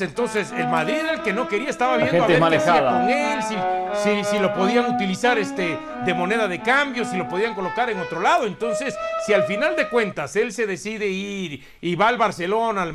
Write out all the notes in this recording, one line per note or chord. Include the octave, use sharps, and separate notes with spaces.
A3
B3
D#4
E4
D#4
C#4
D#4
B3
A3
F#3
G#3
G#3
B3
C#4
D#4
B3
A3
B3
A4
A4
B4
D#5
E5
D#5
D#5